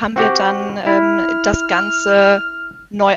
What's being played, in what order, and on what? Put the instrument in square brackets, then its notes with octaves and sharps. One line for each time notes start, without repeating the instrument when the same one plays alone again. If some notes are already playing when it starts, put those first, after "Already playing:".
[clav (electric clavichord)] C4 F#4 G4
[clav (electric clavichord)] E4 [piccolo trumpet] F6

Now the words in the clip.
haben wir dann ähm, das Ganze neu